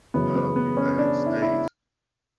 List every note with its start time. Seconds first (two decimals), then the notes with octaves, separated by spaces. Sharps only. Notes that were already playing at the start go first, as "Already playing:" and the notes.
0.14 F#2 C#3 E3 B3
0.35 B3
0.56 B3
0.77 C#4
0.98 D4
1.26 E4
1.42 E4